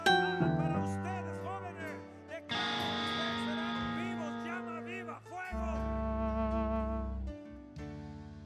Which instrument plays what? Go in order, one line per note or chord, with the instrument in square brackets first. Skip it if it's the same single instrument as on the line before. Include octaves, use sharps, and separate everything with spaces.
[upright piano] F3 F#4 [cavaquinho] G5
[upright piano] E2 D3 E3
G2
[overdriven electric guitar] A#3 G#4
[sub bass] C2 [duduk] A3